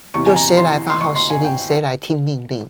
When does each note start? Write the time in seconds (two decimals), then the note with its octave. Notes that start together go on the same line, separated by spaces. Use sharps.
0.14 E2 C3 E3 C#6
0.26 G#5
0.36 A#5
0.57 C6
0.90 C6
1.01 C#6
1.16 C6
1.30 G#5
1.44 G5